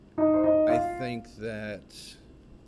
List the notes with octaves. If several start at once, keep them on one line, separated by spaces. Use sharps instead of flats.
D#4 D#5
C5
D#4 D#5
F4 F5